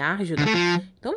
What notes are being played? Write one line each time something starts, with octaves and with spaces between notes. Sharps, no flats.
D3
A3
F3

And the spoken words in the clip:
Arjuna. Então